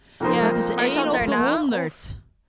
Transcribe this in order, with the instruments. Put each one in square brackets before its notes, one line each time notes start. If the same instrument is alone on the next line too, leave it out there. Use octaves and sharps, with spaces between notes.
[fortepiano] F2 F3 A#3 D#4 C5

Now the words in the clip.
ja, dat is maar 1 zat op de daarna, of- 100.